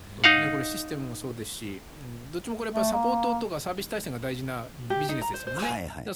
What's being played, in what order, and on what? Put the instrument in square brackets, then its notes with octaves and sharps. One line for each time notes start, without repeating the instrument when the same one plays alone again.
[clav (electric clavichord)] D#4 D#5 F5 F#5
[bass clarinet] A3
A#3
[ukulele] G4
D#4
A#5
C5
C5
G#5